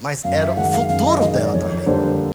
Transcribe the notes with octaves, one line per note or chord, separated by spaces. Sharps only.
F#2 F5
E5
D#3 G#3 F#5
F5
F#2 F5
D#5
D#3 G#3 D#5
D5
F2 C#5
D3 G3 A#3 D4 C5